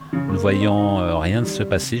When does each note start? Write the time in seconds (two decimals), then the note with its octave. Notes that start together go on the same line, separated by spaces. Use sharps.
0.13 C#3
0.28 A#3
0.45 C4
0.61 D#4
0.78 D#4
1.43 G3